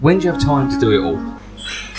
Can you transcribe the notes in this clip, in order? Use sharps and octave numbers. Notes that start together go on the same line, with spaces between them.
D#4
C#4
G#3
A#3